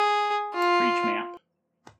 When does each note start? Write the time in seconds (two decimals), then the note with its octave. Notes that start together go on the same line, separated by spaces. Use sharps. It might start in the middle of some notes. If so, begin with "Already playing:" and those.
Already playing: G#4
0.55 F4